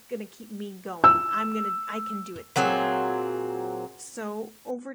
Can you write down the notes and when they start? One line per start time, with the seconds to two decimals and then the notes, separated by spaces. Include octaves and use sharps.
1.04 E6
2.56 A#2 F#3 C4 G#4